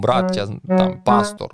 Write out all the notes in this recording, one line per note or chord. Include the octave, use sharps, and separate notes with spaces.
F#3
F#3
G#3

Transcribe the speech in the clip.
браття, там пастор,